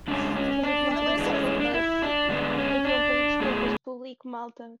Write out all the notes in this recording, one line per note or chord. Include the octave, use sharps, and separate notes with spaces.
C#3 G#3 C#4 D4
C#4
D4
D4
E3 G#3 B3 D4
C#4
C#4
D4
E4
D4
D3 G#3 B3 D4
C#4
D4
A2 F#3 B3 G#4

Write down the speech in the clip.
Vou fazer aqui um pedido de desculpas. sozinha. Aqui um pedido de desculpas público, malta.